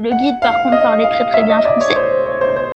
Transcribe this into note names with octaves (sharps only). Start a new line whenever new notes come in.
F#5
F5
D#5
F5
E5
D#5
D5
C#5
C5
C#5
C5
C5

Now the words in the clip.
Le guide, par contre, parlait très très bien français.